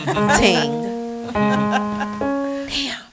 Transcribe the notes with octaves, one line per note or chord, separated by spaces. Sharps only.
G#3
G#3
A#3
G#3
G#3
C#4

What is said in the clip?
Ting. Damn.